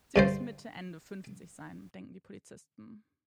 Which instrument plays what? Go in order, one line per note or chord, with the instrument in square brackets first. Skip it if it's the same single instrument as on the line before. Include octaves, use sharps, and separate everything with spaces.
[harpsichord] G2 D3 C5